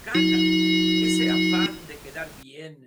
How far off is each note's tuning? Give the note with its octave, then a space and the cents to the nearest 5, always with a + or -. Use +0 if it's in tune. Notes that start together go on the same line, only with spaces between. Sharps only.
F#3 -40 D#4 +45 F#4 -15